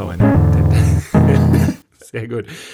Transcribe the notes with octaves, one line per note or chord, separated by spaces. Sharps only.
A2 G#3 C#4
E2 G#2 D3
F2 B2 D#3 G#3